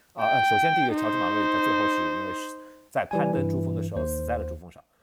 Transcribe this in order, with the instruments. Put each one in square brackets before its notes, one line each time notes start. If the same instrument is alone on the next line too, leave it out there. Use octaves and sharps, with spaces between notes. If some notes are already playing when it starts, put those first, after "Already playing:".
[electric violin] G5
D#4 C5
[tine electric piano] E3 G3 G#5
G2 E3
D#2 C5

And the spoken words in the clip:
啊呃，首先第一个，乔治马洛里他最后是因为是在攀登珠峰的时候死在了珠峰上，